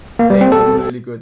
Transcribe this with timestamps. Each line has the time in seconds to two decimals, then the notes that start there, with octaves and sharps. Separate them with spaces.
0.19 A#3
0.30 G3
0.41 C4
0.52 A4